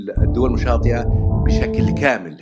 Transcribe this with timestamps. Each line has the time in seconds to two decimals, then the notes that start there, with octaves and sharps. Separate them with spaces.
0.17 E1 C#2 A2 D4
0.80 D#1 A2
1.08 E1 F#2 A2
1.29 A1 D2 G2
1.46 A3
1.78 G2 E3 F3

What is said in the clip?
الدول المشاطئة بشكل كامل.